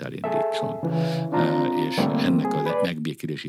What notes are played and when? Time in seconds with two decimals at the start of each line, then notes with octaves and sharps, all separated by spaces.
0.24 G#4 A4 E5
0.83 C#3 E3
1.32 C4 D4 F4 A#5
1.97 D3 G3 A3 A#3 C4
2.45 G#4
2.66 B4 D5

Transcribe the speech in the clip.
elindítson. És ennek a megbékélési